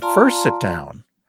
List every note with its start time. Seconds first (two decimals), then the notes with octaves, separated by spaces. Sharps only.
0.02 F4 D5 F5 A5 A#5 C6